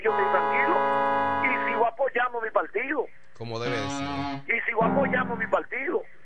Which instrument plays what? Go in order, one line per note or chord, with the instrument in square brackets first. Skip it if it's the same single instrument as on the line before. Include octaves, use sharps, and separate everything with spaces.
[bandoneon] C#3 A3 C#4 G#4 B4
[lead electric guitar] C#3
[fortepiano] C2 F2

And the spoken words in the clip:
yo estoy tranquilo. Y sigo apoyando mi partido. Como debe de ser. Y sigo apoyando mi partido.